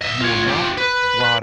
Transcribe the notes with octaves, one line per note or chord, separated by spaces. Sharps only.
D#5 E5
F4 C#5
F4 G4
B4
B4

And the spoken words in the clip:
you will not blot